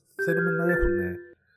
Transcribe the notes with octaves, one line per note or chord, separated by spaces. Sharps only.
G4 G6
G#6
B4 F6 G6
B4
F4 A6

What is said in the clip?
θέλουμε να έχουν